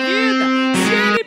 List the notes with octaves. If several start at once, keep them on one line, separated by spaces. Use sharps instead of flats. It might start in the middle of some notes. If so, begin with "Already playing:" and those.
Already playing: C4
F#3
G#3